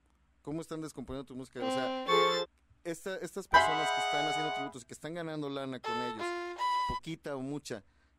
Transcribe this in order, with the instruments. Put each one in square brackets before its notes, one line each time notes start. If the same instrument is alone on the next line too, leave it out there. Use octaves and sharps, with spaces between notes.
[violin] C4
[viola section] F3 G#4 A4 [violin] C5 A6 [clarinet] C#6
[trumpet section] G#4 D#5 F#5 [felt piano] E5 G#5 G6 [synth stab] B5 C6
[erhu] A4
F4
B5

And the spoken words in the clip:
¿Cómo están descomponiendo tu música? O sea, esta, estas personas que están haciendo tributos, que están ganando lana con ellos, poquita o mucha,